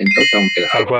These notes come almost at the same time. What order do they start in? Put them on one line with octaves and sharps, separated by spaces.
C7 D#7 A#6 F#7